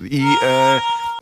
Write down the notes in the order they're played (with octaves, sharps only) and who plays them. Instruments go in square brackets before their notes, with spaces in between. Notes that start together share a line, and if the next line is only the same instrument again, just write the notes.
[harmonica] A#4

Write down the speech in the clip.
I e,